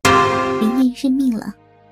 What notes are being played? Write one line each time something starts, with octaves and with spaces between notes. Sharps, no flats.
C4 F4 G4 C5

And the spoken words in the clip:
林燕认命了，